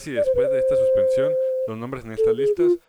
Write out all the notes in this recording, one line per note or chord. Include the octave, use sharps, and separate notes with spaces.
D5
C5
B4
D5
C5
A4
G#4
F4